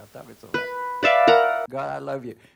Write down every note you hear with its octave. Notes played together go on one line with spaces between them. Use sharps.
B4
B4 D5 E5 F5
A#4 F#5 A#5